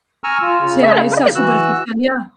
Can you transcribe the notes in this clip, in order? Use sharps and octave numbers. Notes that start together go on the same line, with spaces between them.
G#5 A#5 C#6 E6 F6
F4
C#3
E3 F#4 E6 F#6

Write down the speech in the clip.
O sea, Claro, esa superficialidad.